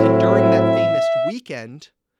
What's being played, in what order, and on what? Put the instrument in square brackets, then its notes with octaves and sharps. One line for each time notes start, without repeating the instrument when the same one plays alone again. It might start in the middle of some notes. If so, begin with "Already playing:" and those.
Already playing: [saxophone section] A2 F#3 C4 E4
E5